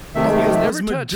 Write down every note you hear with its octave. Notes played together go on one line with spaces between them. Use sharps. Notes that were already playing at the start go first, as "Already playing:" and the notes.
C3 D#3 A3 E5
E5